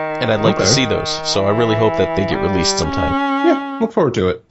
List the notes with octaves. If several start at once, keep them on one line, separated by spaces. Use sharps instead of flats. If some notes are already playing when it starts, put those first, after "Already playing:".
Already playing: D#3
D#3
E3
G3
C#4